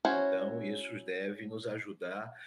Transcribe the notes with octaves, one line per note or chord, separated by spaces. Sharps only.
C#4 E4 F#4 C5 C#5